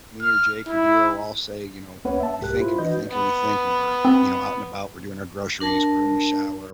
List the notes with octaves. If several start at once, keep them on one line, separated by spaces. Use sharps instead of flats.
F6
E4
C#2 A#3 C#4 B4 C#5 F#5
E5 A5
C2 G#2 G4 A#4 F#6
E4 F4 C5 B5
E3 D4 F#4 B4 D#5 G6
B3
C4
D4 A#4 A5